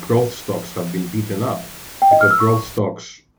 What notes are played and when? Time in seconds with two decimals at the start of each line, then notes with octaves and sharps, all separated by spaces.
2.02 G5
2.11 D#5
2.21 F6
2.31 E6
2.40 C#6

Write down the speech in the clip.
Growth stocks have been beaten up because growth stocks,